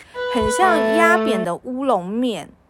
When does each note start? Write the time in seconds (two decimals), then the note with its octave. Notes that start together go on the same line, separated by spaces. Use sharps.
0.16 B4
0.61 A3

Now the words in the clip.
很像压扁的乌龙面。